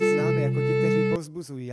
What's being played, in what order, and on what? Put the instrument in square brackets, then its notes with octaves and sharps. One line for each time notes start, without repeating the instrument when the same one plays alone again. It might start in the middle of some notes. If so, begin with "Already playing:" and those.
Already playing: [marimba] G3 F4 [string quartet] A4
[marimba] C3
[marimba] C3 [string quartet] A4
[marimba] G3